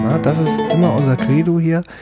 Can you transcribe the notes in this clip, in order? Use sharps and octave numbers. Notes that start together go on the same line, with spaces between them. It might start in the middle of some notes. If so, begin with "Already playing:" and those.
Already playing: A2 E4
E2
D3
A3 A4
A4
E2
E5
A2 D5
F#3
A3 C#5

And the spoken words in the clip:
Ne? Das ist immer unser Credo hier.